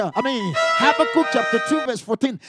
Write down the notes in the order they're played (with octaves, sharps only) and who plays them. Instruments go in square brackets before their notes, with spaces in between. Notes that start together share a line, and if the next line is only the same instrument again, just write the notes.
[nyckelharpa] B5
E5 F5
A#4
D#5 G5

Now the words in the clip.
I mean Habakkuk chapter 2, verse 14.